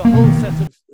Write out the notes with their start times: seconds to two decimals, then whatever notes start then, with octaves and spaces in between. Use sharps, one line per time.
0.05 A#3
0.14 B2
0.23 D#3